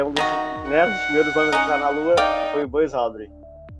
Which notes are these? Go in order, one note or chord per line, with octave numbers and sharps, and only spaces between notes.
D#3 D#4 F#4
F#5
C#4 D#4
D#4 D5 F5 G5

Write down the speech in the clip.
Um dos, né, dos primeiros homens a pisar na Lua foi o Buzz Aldrin.